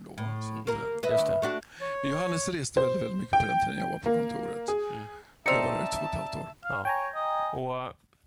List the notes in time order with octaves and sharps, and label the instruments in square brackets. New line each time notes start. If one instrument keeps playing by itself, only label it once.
[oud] A2
A#3 A#4
B4 D#5 E5
A3 D4 F#4
[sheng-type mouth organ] C#5
[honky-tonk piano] C5
G5
A#3
G#4
[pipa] C4 D#4 [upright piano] D5 E6 F7 [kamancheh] E5 A5 [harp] C#7
[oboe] F5
[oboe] C#5 [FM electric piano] G5 G#5 A#5
[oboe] D#5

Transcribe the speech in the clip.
Då, så att, mm, eh, just det. Men Johannes reste väldigt, väldigt mycket på den tiden jag var på kontoret. Mm. Och jag var där i två och ett halvt år. Ja. Och